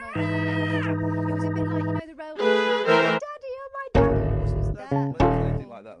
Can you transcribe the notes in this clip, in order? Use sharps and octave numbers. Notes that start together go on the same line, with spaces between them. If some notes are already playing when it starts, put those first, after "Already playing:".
G#2 E3 D#4
A3 G#4 B4
E3 A3 A#4 C5 E5 G5
D1 G#1 A#3 C#4 A#4
C#3 A5
D#1 C#4 F4 A4